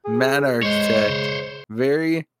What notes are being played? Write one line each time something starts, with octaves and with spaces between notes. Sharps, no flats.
G#4
G#3 C5 C#5
C#3